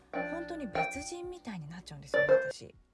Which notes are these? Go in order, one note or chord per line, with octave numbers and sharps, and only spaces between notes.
F3 D4 G5
G5
D5
C5